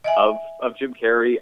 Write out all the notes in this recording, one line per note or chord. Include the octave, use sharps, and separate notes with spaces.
D#5 E5 G#5